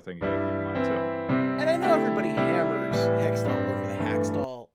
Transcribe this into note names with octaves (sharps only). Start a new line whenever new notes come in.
G2 G3 E4
E3 C4 E4
C3 G3 C4 G4
D3 A3 E4 G4
C3 G3 E4 G4
A2 E3 G3
G2 G3 C4
G2 E3 A3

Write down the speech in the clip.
thing you got to keep in mind too. And I know everybody hammers Hextall over the Hakstol